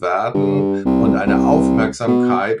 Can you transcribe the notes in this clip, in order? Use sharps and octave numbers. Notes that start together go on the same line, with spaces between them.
G2
C2
C2
B2